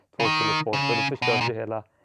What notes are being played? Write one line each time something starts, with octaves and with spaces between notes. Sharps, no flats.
C#3
D#3
C#3
B2
A#2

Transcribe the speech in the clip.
två kilos påsar. Då förstörs ju hela